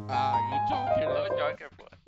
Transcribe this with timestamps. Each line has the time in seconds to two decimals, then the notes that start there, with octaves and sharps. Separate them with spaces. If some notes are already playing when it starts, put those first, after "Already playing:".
Already playing: G#2
0.13 G#5
0.33 A#5
0.52 G#5
0.72 G5
0.87 F5
0.90 D#5
1.06 C5
1.11 D5
1.30 C5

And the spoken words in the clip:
Ah, e o Joker, né? É o? Joker, pô.